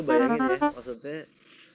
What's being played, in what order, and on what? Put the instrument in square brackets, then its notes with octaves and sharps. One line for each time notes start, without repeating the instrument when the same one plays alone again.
[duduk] D#4
C4
A#3
C4
F#4
D4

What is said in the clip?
bayangin ya, maksudnya